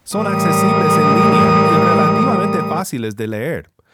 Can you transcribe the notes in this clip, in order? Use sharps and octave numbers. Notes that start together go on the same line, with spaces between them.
A2 E3 G3 A3 A#4 D#6